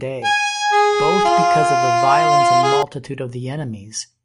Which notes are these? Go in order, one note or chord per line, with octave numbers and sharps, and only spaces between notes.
G#5
G#4
F4
G#4